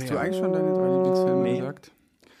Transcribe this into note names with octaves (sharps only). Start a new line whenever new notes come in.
F#3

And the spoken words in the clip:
Hast du eigentlich schon deine drei Lieblingsfilme Nee. gesagt?